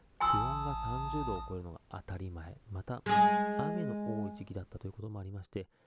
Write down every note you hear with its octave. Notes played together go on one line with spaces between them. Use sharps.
A1 G#5 A5 C6 D#6 E6
G#3 G#4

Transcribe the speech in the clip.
気温が30度を超えるのが当たり前。また、雨の多い時期だったということもありまして、